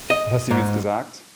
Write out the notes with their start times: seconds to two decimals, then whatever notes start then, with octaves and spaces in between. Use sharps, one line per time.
0.10 D#5
0.51 G#2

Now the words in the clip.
Was hast du ihm jetzt gesagt?